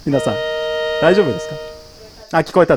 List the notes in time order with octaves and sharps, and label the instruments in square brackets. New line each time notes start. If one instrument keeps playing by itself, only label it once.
[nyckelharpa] A#4 D#5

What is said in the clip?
皆さん。大丈夫ですか？あ聞こえた。